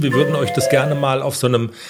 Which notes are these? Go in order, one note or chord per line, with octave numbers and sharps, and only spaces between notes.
F#3 B4 C6 A6
F5
C5 C#5 E5